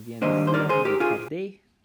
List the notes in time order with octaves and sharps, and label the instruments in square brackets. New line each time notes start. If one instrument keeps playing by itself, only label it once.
[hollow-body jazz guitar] G#2 D#3 G3 A#3 D4 C5 D#5
C5
A#4 D5
G#4 C5
G4 A#4
F4 G#4